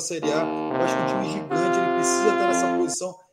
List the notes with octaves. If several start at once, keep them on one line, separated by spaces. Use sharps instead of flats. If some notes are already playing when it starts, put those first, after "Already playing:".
D#2
D#2 C3
C3 F4
F2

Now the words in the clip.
Série A. O Vasco é um time gigante, ele precisa estar nessa posição,